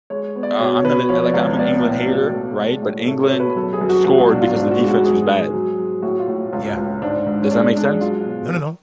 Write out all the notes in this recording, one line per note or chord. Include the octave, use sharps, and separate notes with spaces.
G#3 C#5
B3
D5
B2 C#5
C#5
B2 B4
F3 C#5
D5
C#2
C#5
B3 D5
A2
B2
A3
G#3
A2
A3
C#5
B2
B4
F#2 A4
G#4
F#2
F#4
C#2 F#4
F4
B2 D4
F4
G#2 D4
F#4
G#3
F#4
G#2 G#4
G#3
F#3
F#3
A2 F#4
F4
A2
C#2 F4
C#2
G#2 D4
G#2
C#4
G#3 D4
G#3 D4
F#3 F4
B2